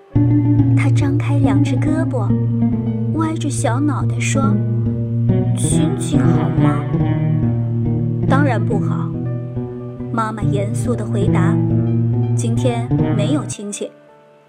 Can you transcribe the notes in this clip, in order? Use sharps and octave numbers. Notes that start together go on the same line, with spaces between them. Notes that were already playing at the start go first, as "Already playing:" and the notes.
A#2 D4
D4
D4
A#2 C#4
A#2
A#2 C#4
D4
C#4
C#4
A#2 C4
A#2 A#3
A#3
A#2 A3
A#2
A#2
A#2
A3
A#2 G#3
A#2
B2 F#3
D#3
B2 E3
B2 D#3
E3
D#3
B2 D3
E3
A#2 D#3
A#2
A#2 D#3
F3
A#2 E3
B2 E3
B2
B2
B2
A#2 D3
A#2
F3
A#2 E3
A#2
B2
B2
D3
B2 D#3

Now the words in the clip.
他张开两只胳膊，歪着小脑袋说：“亲亲好吗？”“当然不好。”妈妈严肃的回答：“今天没有亲戚。